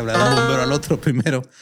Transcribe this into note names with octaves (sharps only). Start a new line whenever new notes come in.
F3
G#3
B3
G#4
A#3